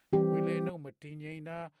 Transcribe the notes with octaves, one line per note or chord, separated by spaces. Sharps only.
E3 G3 C4 G4